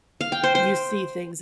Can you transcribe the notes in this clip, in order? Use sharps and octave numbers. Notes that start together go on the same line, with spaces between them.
F5
G5
C5
C5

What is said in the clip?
You see things